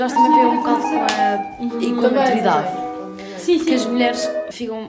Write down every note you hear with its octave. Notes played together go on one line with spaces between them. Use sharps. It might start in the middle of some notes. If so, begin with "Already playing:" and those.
Already playing: D#4 G4
A#5
A#5
A#5
A5
D#4 G#4 B4 A#5
G#5
F#5
G5
G5
D#4 G4 A#4
F#5
F5
F#5
D#4 G4 B4
D#5
E4 G#4 B4 E5
D#5
D#5
D5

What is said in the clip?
eu acho que Acho também um tem a bocado com a. Uhum. E com a maturidade. também. Sim, Porque as sim. mulheres ficam